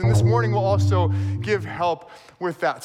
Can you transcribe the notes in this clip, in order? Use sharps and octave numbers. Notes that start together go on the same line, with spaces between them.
A#2
G#2
A#2
G2
A#2
G#2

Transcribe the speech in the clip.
And this morning we'll also give help with that.